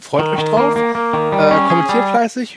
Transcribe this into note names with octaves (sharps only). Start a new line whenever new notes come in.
D#3
D#3
A#3
A#3
A#3
D#3
G3
C#4
G#4
G3